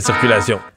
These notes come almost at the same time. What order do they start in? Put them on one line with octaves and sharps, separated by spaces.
B3 A4 D#4 A#4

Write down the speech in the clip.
circulation.